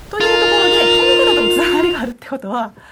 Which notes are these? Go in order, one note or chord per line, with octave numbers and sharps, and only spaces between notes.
D#4 F4 A#4 F7